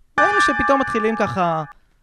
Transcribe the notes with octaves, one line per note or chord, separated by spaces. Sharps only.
G#5 D6 F#6 G6 A6